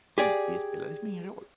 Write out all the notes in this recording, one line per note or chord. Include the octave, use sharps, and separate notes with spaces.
G4 G#4 D5